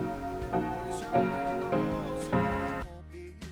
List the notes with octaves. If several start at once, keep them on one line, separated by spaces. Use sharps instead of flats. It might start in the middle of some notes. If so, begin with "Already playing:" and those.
Already playing: C#3 F#3 A#3 D#4
F3 A#3 D#4 F#4
C#3 F#3 A#3 C#4 F4
D#3 G#3 C4
F2 C#3 G#3